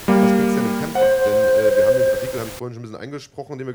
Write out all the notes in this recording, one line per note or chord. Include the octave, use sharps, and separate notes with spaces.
G3 A#3
C5 F#5